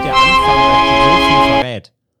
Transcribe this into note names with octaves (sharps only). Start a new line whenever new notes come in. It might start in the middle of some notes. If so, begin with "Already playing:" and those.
Already playing: C4 G4
C6 E6
C#4 E4 G#4 G#5 C6